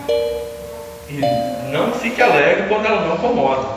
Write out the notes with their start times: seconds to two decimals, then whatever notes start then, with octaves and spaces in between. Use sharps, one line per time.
0.09 A#4 D5
1.22 D5 F5
2.20 D#5 F#5